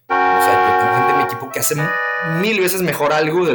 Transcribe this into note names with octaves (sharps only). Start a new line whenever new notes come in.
C#4 F#4 A#4 G5
E5
B4 D5 D#5 G#5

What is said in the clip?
O sea, yo tengo gente en mi equipo que hace mil veces mejor algo de